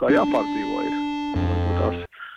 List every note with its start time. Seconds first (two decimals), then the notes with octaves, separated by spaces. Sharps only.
0.10 D4
1.36 F2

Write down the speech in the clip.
kā jāpārdzīvo ir. Varbūt tās